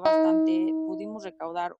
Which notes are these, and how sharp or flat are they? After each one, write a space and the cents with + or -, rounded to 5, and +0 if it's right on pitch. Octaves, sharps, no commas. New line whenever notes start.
D#4 +35